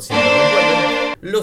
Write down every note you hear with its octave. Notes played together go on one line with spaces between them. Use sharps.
A#3 D4 C5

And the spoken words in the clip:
siempre recuerden, lo